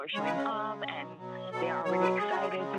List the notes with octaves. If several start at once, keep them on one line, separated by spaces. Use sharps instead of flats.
C#3 G#3 C#5
B4
C#4
C#3 G#3
B2 F#3 C#4
B2 F#3
B2 F#3 A4
B2 F#3 C#5
B4
C#3 G#3 G#4
F#4
G#4
C#3 G#3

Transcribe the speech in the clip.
are showing up and they are really excited to